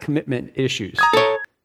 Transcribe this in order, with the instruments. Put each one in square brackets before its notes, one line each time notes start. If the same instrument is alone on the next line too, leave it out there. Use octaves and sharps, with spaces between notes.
[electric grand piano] A#5 D#6 G#6
[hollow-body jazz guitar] A4 C#5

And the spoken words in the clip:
commitment issues.